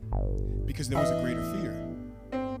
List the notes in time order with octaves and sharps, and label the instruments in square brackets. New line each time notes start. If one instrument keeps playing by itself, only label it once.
[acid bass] G1
[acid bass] E3 [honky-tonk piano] D#5 E5
[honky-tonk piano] C4